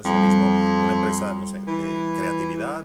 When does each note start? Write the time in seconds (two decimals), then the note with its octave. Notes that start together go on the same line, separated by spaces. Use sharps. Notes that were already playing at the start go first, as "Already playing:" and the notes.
0.05 F2 G3
1.67 E3